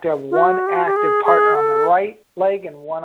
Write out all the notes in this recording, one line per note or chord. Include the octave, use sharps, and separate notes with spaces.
F4
F#4
G4
F#4
G4
G#4
G#4
A4